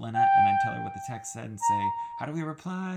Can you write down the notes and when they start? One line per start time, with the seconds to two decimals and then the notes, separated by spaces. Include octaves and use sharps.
0.16 G5
1.62 A#5